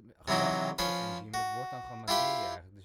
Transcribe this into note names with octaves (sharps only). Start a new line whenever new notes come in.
C3 E3 F#3 D#4 E4
F3 C#4 B4 C5
F#4
E4 F4 G4 B4 F5